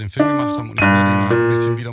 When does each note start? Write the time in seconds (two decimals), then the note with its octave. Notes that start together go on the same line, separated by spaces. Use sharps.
0.19 D4
0.78 G2 D#7
1.30 A#2